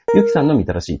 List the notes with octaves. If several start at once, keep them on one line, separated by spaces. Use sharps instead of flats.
A#4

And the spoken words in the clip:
ゆきさんのみ正しい。